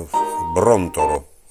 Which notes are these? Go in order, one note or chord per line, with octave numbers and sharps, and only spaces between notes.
D#4 G4 A#4 A#5
D#4 G4 A#4
D#4 G4 A#4 A5